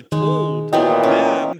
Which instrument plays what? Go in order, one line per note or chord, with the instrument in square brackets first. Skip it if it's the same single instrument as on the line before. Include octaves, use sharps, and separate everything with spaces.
[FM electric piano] D#3 [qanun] G#3
[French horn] A#2 [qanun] E3 F#3 B3 [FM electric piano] D#5 G5
[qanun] C#4